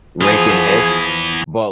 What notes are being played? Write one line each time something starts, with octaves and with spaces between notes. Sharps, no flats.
E3 F3 B3 G#4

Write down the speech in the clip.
rake in hits. But